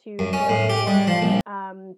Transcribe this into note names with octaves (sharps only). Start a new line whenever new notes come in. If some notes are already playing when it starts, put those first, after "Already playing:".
F#2
C#4
A2
G4
G3
F3
A#1